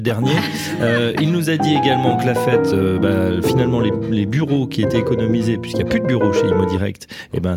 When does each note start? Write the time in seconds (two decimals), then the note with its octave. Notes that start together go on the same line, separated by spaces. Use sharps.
0.22 G2 D#3 G#5
0.67 G#2 F3
1.14 G#2 D#3
1.59 G2 E3 G5
1.75 G#5
1.91 G5
2.05 A#2 F3 F#5
2.36 B4
2.52 F#2 D#3 A#4
2.98 A2 E3
3.44 E2 C3 F3 A4
3.81 B4
3.90 A2 E3 A#4
4.36 F#2 D#3
4.82 E2 C3 F3 C5
4.95 B4
5.06 A#4
5.18 B4
5.29 A#2 F3
5.74 A#2 F3 C5
5.90 C5
6.05 C5
6.21 G#2 E3 B4
6.36 A#4
6.51 A4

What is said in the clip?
dernier. Euh, il nous a dit également que la fête, euh, bah, finalement les, bureaux qui étaient économisés puisqu'il y a plus de bureaux chez Imo Direct, et ben